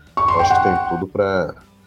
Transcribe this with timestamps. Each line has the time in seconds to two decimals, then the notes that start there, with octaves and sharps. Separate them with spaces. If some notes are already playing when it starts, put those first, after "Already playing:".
0.17 C#6
0.28 C6
0.39 G5
0.50 F#5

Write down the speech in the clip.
Eu acho que tem tudo para